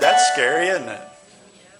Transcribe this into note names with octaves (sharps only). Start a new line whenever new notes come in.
D5 E5 F#5 A5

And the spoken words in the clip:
That's scary, isn't it?